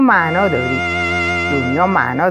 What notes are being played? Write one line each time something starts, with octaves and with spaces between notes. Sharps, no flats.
F2 F5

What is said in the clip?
معنا داری. دنیا معنا